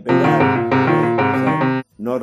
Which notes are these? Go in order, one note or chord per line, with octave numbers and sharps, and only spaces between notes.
C3 F3
A#2 D#3
G#2 C3
A#2
G#2 C3
A#2 D#3
A#2
G#2 C3
C3
D#3
C3